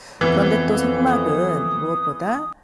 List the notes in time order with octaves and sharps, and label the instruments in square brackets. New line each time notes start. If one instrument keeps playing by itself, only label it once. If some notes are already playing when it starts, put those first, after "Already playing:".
[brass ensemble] F2 [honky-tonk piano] E3 [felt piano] B3
[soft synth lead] D#6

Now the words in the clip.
그런데 또 성막은 무엇보다